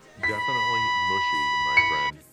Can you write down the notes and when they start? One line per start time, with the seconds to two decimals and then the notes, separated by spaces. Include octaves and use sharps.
0.23 B5 B6
1.77 C#7